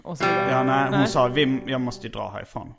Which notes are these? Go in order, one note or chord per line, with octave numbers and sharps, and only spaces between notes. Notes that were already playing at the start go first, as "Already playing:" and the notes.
B2 G3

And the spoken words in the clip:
Och så vidare. Ja, nej, hon Nej. sa vi, jag måste ju dra härifrån.